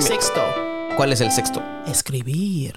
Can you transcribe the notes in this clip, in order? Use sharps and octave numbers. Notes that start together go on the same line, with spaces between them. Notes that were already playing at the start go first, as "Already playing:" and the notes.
Already playing: G4 A4
B4
D5
E5
E4
E5
C4 G5
D4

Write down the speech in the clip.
，Sexto ¿cuál es el sexto? escribir。